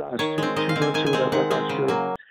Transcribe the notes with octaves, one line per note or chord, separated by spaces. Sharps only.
D#3 C#5
G#3 C4
D#3 D#5
F5
G#3 C4
G#5
D#3 G#5
G#5
G#3 C4
D#3 F#5
G#3 C4
C#3
F#3 A#3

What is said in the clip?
last three, three months or whatever. I'm not sure.